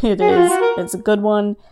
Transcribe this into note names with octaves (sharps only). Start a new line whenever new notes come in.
G#4
F#4
F4
F#4
A#4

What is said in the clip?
It is it's a good one.